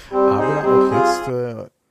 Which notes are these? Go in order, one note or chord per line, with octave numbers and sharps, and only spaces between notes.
G3 C4
D#4 G#4 C5
G3 C4
F4 G#4